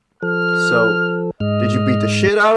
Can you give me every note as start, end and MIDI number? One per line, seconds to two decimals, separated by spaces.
0.23 1.31 53
0.23 1.31 69
0.23 1.17 89
1.40 2.28 44
1.40 2.28 56
1.40 2.13 75
1.40 2.28 89